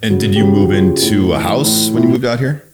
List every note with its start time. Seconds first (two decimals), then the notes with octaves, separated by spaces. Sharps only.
0.10 C#3 F#4
0.36 G4
0.41 C#3 F#4
0.60 F#4
0.71 C#3 F4
1.02 A2
1.34 E3
1.64 A2
1.95 A#2 E4